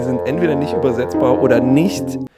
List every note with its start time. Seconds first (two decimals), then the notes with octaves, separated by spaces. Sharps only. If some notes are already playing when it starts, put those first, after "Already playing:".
Already playing: F2 A#4
0.32 A#3
0.73 A#4
1.14 D#4
1.55 C#4
1.96 C3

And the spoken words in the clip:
sind entweder nicht übersetzbar oder nicht.